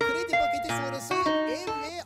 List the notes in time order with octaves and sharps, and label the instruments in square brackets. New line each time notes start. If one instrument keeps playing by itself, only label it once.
[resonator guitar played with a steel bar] A#4
F5
A#2
F#4
D#4
A4